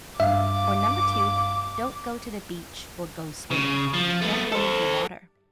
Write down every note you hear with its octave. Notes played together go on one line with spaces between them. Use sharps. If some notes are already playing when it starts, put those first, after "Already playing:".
G2 E5 F5 D6
C#3
F3
A3 B3
A4 C5